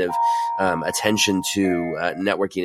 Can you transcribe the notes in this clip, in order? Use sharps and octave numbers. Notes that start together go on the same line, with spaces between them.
F5 G5 A#5 B5
D#5 F5 A6 C7 C#7